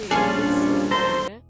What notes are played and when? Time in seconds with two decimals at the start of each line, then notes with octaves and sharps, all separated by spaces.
0.11 A#1 G3 C#4 D4 F4 G#4
0.91 B1 A4 C5 A#5